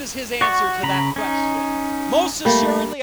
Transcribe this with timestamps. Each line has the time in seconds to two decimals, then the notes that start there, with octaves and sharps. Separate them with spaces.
0.41 F#4 D5 C#6
0.83 C#3 A#5 B5
1.16 C#4 D#4
2.45 G3 A3 A#3